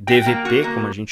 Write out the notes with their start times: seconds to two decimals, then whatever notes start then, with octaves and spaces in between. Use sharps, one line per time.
0.07 F#4 G5
0.26 A#3
0.45 F#4
0.64 A#3